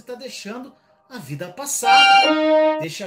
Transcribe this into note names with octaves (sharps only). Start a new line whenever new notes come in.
G5 F6
D#4